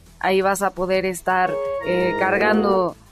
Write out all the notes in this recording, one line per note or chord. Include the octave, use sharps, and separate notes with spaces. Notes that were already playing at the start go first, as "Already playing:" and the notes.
G#4 A#4 C#5
G#2 E4 A#4 A#5
A3 A#3 F#4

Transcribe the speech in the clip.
ahí vas a poder estar eh, cargando